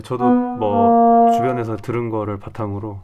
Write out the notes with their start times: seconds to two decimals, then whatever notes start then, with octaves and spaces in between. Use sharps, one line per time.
0.19 B3
0.66 A#3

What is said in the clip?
저도 뭐 주변에서 들은 거를 바탕으로